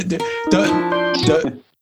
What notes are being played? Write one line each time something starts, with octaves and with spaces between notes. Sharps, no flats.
A#4
D#4
F3 D4 E4
D5 C6 G6
A#2 F#4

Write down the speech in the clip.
the, the the